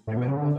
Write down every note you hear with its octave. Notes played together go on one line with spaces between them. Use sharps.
A2
B2
C#3
D3